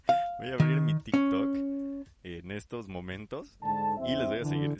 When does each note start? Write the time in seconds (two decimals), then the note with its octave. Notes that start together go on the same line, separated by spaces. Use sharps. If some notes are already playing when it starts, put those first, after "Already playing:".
0.09 F5
0.60 D#3
1.14 C#4
3.62 G#2 D3 A5
3.97 E2 C4 E5
4.41 D3 E3